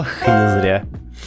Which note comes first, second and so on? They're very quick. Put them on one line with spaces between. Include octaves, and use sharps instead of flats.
F#4 C5 F5